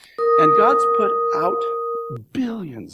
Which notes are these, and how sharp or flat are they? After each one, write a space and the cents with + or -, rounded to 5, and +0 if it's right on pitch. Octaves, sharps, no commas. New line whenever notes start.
A#4 +0 D#6 +0